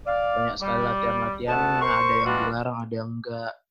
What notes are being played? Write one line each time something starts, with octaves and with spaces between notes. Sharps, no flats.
D5 F5
G3
D2 A3 B3 F#5 A5
A#4 C5 C6 C#6
B2 E3 G3 D4 F4 F#4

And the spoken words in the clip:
banyak sekali latihan-latihannya, ada yang dilarang, ada yang enggak.